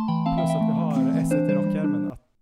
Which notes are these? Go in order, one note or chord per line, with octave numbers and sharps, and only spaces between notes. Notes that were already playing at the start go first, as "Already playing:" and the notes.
Already playing: A3 A5 C6
E3 G5 B5
C4 F5 A5
E5 G5
E3
E5 G5
A3
E3
C4
E3
D4 C5
G3 C5
G3
D4